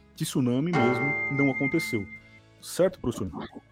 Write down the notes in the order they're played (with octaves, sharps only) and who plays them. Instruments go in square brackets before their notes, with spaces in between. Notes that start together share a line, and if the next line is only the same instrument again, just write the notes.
[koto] A2 G3 F#4 [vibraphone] A3 D#6 [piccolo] C7